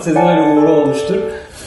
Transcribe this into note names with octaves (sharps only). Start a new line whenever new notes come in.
C#5 D5 F#5 G#5 A5
A4 D5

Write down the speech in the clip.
Sezen öyle uğru olmuştur.